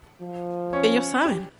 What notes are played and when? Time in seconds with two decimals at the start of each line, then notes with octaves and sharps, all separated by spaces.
0.21 F3
0.73 C#4 C#5
1.25 G4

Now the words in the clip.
ellos saben.